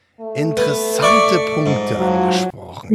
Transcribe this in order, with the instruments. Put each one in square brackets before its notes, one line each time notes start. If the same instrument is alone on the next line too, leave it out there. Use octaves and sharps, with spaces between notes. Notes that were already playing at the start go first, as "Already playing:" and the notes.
[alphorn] A3
[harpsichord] B3
D5 E5 C#6
G#2
[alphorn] F3 [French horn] F#3